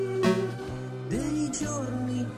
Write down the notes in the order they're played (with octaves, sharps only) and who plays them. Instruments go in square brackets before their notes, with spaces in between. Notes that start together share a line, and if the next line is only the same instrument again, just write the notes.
[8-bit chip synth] F#3 A3 F#4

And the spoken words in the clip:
dei giorni